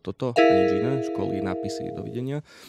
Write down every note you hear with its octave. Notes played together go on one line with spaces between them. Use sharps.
E4 G#4 A#4 E5 F5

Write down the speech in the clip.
toto a nič iné, školy, nápisy, dovidenia